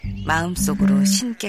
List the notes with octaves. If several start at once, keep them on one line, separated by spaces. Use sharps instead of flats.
A1 G2
G3 C4
G3